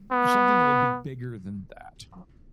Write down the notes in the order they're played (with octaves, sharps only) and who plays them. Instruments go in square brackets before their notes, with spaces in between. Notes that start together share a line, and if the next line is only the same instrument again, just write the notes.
[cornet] B3